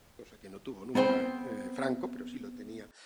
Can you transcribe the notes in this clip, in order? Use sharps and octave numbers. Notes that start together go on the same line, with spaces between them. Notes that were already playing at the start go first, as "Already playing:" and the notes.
B3 C4 C5 G5